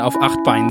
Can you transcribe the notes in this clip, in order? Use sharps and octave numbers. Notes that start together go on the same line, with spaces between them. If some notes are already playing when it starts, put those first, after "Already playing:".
Already playing: C#4
E4
C#4